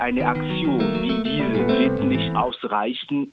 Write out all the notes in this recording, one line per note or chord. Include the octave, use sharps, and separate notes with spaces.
D#3 B3
D#3
F#3
D#3
A3 A#3
F#3
A3
A3
C2 G3
A3
A#2 B3
A3 C4
C2
G#2
E3